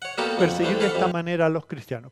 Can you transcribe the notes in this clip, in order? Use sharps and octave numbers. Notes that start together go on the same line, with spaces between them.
C#5 F#5
G3 A#3 B3 F#4 G4 A4
F2 C4 F#5
E3 G3 A3 C4 D4
A4 B4 F5 F#5 B5
F2 G3